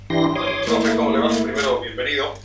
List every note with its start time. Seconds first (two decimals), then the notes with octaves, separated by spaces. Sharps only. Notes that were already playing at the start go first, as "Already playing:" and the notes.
0.10 E3 D4 E4 G4 C6 A#6
0.35 C#5 C6 D6 D#6
0.67 A3 A#3 E4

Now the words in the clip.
Profe, ¿cómo le va? Primero, bienvenido.